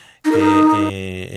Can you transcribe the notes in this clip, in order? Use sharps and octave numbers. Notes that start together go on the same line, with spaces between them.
D#4
A#4
D#4